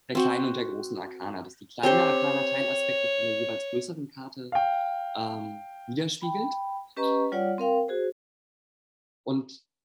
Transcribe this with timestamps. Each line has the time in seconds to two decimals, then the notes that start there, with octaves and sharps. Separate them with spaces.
0.15 C4 F#4
1.83 C4 G4 C5 C#5
4.52 F5 G5
6.22 G5 B5
6.97 C#4 G4 B4 D#5 A#5 C#6
7.32 G3 F4 C#5 D5 F#5
7.58 C4 A#4 F5 G5
7.88 F#4 G#4 C5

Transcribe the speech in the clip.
der kleinen und der großen Arkana, dass die kleine Arkana Teilaspekte von der jeweils größeren Karte ähm, widerspiegelt. Und